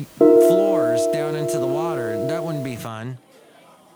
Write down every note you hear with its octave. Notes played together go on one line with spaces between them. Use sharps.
D#4 F4 A#4 E5